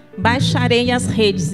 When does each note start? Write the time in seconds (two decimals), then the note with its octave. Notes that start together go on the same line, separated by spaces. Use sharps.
0.23 G2 F3 G3 C#4
0.38 D2 A2 E3
0.85 G1 F#2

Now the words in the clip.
baixarei as redes.